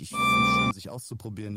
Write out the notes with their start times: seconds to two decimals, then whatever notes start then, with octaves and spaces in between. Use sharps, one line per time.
0.15 D2 C3 G3 C4 D6